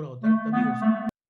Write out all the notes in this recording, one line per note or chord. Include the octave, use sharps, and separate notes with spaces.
A3
B3
A3